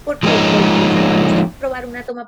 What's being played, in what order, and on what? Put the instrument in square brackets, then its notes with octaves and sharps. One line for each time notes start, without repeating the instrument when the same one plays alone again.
[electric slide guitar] F3 G#3 A#3 C#4 D#4